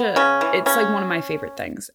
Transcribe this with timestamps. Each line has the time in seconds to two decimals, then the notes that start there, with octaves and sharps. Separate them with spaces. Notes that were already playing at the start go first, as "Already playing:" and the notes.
Already playing: B3
0.16 C#3 C#4
0.41 E3
0.66 C#3 C#4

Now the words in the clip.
a it's like one of my favorite things.